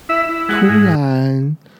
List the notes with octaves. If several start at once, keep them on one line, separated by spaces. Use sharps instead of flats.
E4 E5
E4
G#3 F#5
G#2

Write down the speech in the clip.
突然